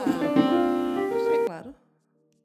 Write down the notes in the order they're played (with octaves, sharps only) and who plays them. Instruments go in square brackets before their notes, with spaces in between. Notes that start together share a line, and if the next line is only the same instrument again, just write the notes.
[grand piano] C4
D4
C4
F4
G4
A#4
A#4